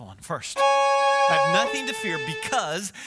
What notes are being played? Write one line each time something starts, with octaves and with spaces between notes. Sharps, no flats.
C#5 G#5
A4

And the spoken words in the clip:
on. First, I have nothing to fear because